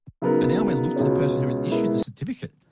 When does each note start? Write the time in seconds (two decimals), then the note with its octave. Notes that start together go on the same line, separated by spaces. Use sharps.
0.22 C#3 F#3 B3 D#4 A#4
0.96 C#2 B2 G#3 C#4
1.71 G#3 B3 E4 A#4